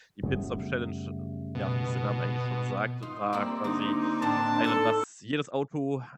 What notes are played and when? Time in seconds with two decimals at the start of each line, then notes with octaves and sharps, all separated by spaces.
0.23 F#2 C#3 G3 A3 B3
1.55 B2
3.03 D#4 F4
3.33 G3 A3 A#3 C4 E4 D5
3.64 D3 D#4
4.22 A2 D3 D4 D#4 A5
4.64 D#4 A4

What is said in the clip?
die Pitstop Challenge, ja, wie es der Name eigentlich schon sagt, war quasi eine, dass jedes Auto